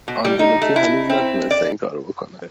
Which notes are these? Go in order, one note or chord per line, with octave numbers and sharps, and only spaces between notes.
B2
G3
D#4
A3
E4
C4
D5